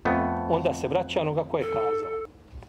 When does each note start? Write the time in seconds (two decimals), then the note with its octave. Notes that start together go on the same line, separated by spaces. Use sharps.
0.05 F2 A3 B3
1.61 A4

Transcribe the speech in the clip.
Onda se vraća onoga ko je kazao.